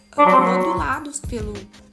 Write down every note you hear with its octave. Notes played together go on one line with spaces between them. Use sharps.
D4
F#3
C4
F#3